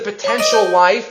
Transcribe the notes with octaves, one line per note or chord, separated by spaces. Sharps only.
C#5 D6
D5 D#5
C5 G6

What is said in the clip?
potential life